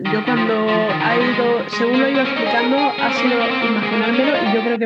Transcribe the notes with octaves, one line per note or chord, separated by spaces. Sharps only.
D#3
D#3
F3
F3
D#3
D#3
F3
G#3
G#3
A#3
C4
C#4
D#4
G#4
A#4
G#4
C#4
C4
A#3
C4
A#3
C4
A#3
G#3
A#3
A#3
C#4
D#4
F4
G4